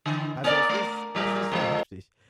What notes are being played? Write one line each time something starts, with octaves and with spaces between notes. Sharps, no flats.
D3 E3
B3 A#4 D5
A3
A#2 G3 A#4
F2 F#3 G#3